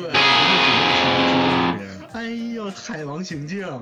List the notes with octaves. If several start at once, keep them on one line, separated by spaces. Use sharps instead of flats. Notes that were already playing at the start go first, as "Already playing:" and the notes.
F2 G#4